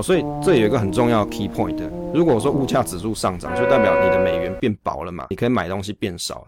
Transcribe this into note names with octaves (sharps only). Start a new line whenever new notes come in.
D3
F3
D#4
A#2
D#4
F3
E2
F3 F#3 B3 C#4